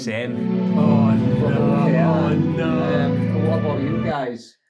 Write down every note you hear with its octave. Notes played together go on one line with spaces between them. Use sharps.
B2 F#3 A3 A4
A2 E3 A3
E2 B2 G3 B3 B4
C#3 E3 A3 A4
G2 E3 B3 B4
E2 C#3 F#3 B3
A2 E3 B3 B4
A2 F#3 B3 D5
E2 B2 A3 D5